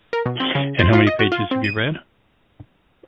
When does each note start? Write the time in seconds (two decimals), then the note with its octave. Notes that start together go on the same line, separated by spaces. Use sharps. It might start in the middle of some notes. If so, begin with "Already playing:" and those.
0.13 A#4
0.26 B2
0.40 C4
0.55 C#3
0.79 C5
0.93 F4
1.07 D#5
1.19 F#4
1.32 F4
1.51 C4
1.64 D#7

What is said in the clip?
And how many pages have you read?